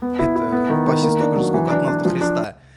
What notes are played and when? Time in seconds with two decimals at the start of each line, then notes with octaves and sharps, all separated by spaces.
0.02 B3
0.19 E4
0.36 E4
0.52 B3
0.70 D#3
0.87 D#3
1.03 A#3
1.21 D4
1.36 F#3
1.54 E3
1.70 D4
1.87 D4
2.05 F3
2.21 D4